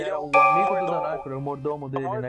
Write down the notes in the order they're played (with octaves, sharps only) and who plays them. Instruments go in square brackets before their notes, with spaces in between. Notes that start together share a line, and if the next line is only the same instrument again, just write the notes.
[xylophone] C#5 G5 A5 D6 D7 D#7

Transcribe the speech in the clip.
Ele é é o amigo do mordomo. Dan Aykroyd, o mordomo dele, né?